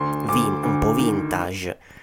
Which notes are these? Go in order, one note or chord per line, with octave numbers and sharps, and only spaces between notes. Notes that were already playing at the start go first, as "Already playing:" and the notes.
Already playing: D2 C6
D2 D6
D2
D#3